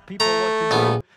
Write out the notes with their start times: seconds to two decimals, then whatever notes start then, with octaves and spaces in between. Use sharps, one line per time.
0.20 A3 A#5
0.71 A#1 B3